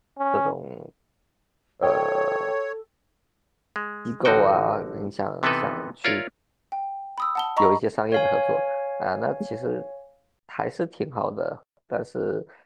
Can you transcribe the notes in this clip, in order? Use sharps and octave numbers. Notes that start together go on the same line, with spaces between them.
C#4
A4 C#5 G5
G#3
A1 D3 D#4 F#4 G5
C3 E3 B3 D#4 A4 B4
E4 F4 A#4 C#5 D5
G5
B5 D#6 E6
F#5 A5 G7
D#5 A#5 B5 C#6
C#5 F5 G#5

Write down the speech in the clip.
这种呃机构啊，你想想去有一些商业的合作啊，那其实还是挺好的，但是